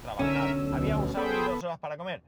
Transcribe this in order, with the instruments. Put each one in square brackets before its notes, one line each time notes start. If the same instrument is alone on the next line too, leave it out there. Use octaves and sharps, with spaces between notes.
[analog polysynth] B1 D3 E6 [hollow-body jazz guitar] C#4 [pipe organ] A#4 E5
[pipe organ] D2 B2
[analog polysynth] B3 A4 B5 [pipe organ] G#4 C5 G5